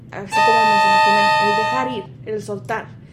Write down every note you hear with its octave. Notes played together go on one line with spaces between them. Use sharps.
D#5 A5